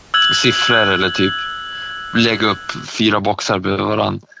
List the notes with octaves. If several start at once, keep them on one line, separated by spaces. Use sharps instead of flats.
E6 F#6 G#6 F#7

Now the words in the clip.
siffror eller typ lägga upp fyra boxar bredvid varandra.